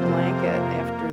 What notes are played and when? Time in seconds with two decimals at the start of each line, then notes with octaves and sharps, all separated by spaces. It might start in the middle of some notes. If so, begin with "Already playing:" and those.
Already playing: F2 C3 F3 A#3 C4 F4 C5
0.34 A#3 A#4